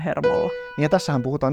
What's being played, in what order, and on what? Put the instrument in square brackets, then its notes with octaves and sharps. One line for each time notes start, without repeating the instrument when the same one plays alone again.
[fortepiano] B4